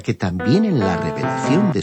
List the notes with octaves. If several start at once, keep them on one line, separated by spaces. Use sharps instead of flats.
B3
A3
C3
B2